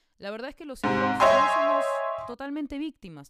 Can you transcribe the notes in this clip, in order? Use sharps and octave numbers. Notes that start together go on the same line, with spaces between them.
G#2 C3
C#5 D#5 E5 G5 G#5 C6